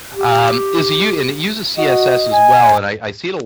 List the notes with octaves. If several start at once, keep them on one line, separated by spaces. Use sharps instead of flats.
G4
F#4 D#5
G#5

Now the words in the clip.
Um, is you and it uses CSS as well, and I, I, see it a